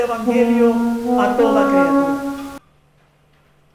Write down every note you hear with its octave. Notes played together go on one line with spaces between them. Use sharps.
B3
A#3
B3
C#4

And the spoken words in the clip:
Evangelio a toda criatura.